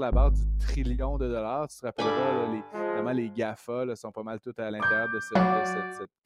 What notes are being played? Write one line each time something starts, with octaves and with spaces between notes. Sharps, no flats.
G#1
G2 D3 A4 G#5 B5 D6
F3 G#3
D6 G6
F#3 F#4 D5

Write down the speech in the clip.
la barre du trillion de dollars. Tu te rappelleras, là, les, évidemment, les GAFA là, sont pas mal toutes à l'intérieur de, ce, de cette,